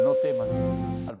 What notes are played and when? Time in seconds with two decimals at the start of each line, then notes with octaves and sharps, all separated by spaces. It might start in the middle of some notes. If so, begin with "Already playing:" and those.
Already playing: C5
0.44 B1 A2 F3 C4